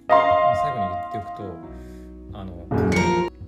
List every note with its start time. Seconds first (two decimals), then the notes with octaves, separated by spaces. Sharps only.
0.09 D#5 F5 C6
2.71 D#1 F#2
2.92 F3 A#4 C#7